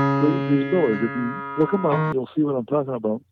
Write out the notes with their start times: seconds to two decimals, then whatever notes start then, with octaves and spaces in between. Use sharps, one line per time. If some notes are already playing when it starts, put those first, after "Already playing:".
Already playing: C#3
1.92 D#3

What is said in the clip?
great these millers. If you look them up, you'll see what I'm talking about.